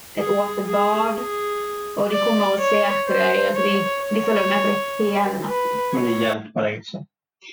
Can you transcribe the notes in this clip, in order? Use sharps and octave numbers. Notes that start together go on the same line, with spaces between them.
G#4
G#4
G#4
D5
C#5
C5
C#5
C#5
B4
C#5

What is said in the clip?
et åpent bad. Og de kommer og ser på deg. altså De, de følger med på deg hele natten. Men de hjelper deg ikke.